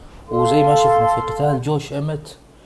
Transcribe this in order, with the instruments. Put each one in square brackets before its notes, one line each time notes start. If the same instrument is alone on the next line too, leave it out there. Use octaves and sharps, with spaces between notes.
[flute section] A4 F5 C6